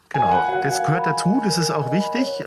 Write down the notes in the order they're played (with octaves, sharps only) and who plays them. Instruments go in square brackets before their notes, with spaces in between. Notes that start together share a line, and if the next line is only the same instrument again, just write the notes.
[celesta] A#4 [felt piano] G#5
[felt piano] F#5 [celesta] B5
[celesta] F#4 [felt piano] F#5
[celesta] F5 [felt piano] F#5
[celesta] A#4
B5
D#5
B5
A#4
G#5
D#5
B5
C#5